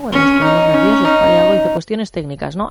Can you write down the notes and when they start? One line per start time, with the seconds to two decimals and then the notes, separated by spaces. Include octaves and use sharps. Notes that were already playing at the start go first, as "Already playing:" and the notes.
0.13 C#4
0.44 D#4
0.74 C#4
1.05 D#4